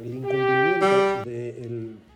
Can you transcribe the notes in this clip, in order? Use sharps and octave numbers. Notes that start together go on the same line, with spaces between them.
G4
G3